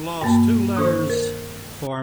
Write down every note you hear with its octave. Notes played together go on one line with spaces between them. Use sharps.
G2 B2 A#3 A5
D#3 D4 A4 C5 C#6
A#4